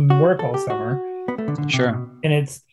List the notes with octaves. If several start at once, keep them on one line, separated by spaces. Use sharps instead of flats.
F#4
A4
G4
F#4
B3
A3
D3
D3
C3
B2